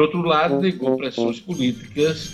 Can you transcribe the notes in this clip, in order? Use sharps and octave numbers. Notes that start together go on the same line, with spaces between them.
C#3
C3
A#2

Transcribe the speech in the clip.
outro lado, negou pressões políticas